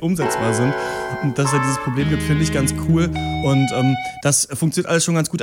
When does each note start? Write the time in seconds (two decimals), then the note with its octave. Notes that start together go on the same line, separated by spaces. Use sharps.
0.22 A3 C#4 F#4 A4 B4 G5 A#5 C6
1.45 D4 A4 C#5 A#5 C6 D6 E6
2.00 D#2 G#3
3.16 F#5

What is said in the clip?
umsetzbar sind. Und dass es ja dieses Problem gibt, finde ich ganz cool. Und ähm, das funktioniert alles schon ganz gut.